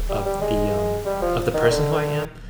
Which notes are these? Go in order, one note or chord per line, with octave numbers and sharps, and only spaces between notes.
G3
G3
G#3
G3
F3
D#3
D3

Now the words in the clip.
of the um, of the person who I am.